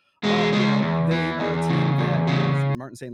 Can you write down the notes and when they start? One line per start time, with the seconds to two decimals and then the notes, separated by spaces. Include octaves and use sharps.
0.23 E2 G#3
0.52 C#3 G#3
0.82 E2
1.11 E3
1.40 E2
1.69 C#3
1.98 E2
2.27 C#3